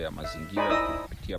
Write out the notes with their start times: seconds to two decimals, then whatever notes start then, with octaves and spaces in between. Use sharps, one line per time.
0.24 E5
0.57 D#4 C5 D5 D#5 G#5 B5
0.70 E4 D#5 D#6 E6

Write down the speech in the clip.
ya mazingira kupitia